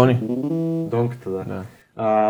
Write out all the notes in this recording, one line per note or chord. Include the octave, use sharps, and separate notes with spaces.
A2
B2
C3
D3
E3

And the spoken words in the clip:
Дони. Донката, да. Да. А,